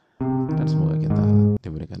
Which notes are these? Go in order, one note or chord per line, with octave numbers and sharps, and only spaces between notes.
C3
D#3
G#2